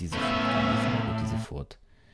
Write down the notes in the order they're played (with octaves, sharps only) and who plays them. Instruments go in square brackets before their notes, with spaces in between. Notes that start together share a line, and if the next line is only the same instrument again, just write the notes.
[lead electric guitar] A2 [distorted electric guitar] A3 B3 [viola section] C#4 E5 F5